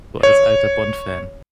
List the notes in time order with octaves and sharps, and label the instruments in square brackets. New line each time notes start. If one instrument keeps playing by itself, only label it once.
[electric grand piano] C#5